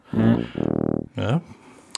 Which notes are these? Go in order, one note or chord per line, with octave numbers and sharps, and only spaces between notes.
A#1
D#1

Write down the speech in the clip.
Mhm. Ja.